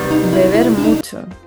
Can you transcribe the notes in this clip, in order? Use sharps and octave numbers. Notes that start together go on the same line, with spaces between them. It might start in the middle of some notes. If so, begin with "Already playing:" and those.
Already playing: C3 D#3 G3 B3
D#4
E4
E4
D4
D#4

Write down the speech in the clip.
beber mucho,